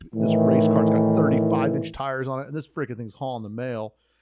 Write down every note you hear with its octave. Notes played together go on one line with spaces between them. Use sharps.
A2 D#3 E3